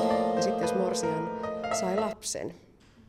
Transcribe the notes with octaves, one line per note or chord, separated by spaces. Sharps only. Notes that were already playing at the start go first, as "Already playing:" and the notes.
Already playing: A2 F3 A#3 D#5
D5
C5
B4
A#4
D#5
F5
E5
E5